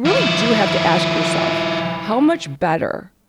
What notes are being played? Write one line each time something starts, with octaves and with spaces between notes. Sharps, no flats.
F3 E4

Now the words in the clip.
really do have to ask yourself, how much better